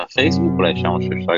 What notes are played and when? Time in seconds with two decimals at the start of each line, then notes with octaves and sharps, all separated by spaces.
0.17 F#2 C3
0.70 F#2 B2